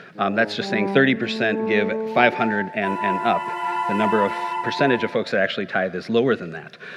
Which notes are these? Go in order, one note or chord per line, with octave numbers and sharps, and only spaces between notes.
G#2
G3
A3
A5
F4 A5 B5